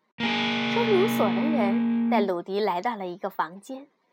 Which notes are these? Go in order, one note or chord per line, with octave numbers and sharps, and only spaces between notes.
A#3 G#4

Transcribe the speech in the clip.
收容所的人带鲁迪来到了一个房间，